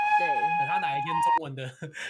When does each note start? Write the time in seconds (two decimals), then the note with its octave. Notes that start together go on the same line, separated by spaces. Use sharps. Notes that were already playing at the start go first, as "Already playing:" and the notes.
Already playing: G#5
0.35 G#5
0.83 G#5
1.07 C6
1.12 A#5